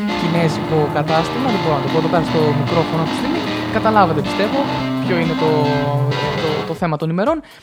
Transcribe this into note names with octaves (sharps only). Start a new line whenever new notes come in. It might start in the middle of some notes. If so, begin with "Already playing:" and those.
Already playing: G#3
D4 F4
D#3
D#3
C3 D#4 G4
C3 D4 F4
G3 C4 D#4
B2 B3 D4
G3 D4 F4
G3 C4 D#4
G#4
G3 D#4 G4
G3
G3 D4 F4
C4 D#4
C3 D4
C4
G3 B3
C4
D4
C3 C4
C4
C3
G4 B4
G3
G#4 C5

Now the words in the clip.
κινέζικο κατάστημα. Δεν μπορώ να το πω εδώ πέρα στο μικρόφωνο αυτή τη στιγμή. Καταλάβατε, πιστεύω, ποιο είναι το, ε, το, το θέμα των ημερών.